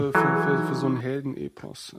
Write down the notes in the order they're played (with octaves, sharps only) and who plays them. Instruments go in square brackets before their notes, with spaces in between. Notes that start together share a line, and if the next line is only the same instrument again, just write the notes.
[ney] G#4
[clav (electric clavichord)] E3 F#3 [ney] A4
[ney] G#4
D#4